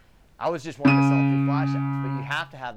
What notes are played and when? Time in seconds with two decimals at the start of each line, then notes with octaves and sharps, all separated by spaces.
0.85 C#3 D#7